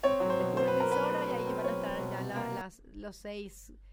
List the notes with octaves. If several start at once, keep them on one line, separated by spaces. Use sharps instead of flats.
C4 C#5
F#3
C5
B2
C4 C5
B4
C4
A#4
F#3 B4
A3
B2
C4
F#3 C#5
C4
B2
C3
A#3